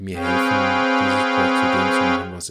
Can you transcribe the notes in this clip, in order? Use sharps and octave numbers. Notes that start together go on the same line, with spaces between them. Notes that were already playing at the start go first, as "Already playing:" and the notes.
C4 G#4 B4 C#5 F5 G5